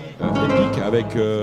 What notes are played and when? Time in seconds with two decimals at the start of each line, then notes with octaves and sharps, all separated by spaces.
0.21 A1 G#2 E3 A3
0.35 C#4 C#5
0.49 C4 C5